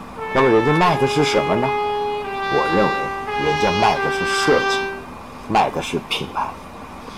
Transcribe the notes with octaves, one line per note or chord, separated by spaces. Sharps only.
A4
G#4
G#4
G4
G#4
G4